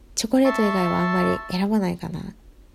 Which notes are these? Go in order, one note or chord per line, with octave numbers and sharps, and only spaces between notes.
E5 A5 C6 C#6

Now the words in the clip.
チョコレート以外はあんまり選ばないかな。